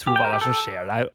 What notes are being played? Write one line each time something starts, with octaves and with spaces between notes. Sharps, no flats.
G4
G5
A#4
G4
A4